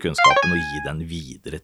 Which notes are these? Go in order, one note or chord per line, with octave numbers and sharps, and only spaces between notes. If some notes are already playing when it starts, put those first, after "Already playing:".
F5
C6
G5
C#5
G#5